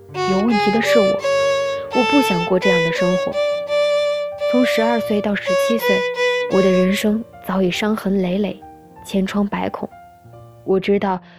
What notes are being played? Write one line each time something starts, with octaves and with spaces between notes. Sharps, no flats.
F#4
G#4
D5
C#5
A4
B4
C#5
D5
D5
D5
C#5
B4
B4
C#5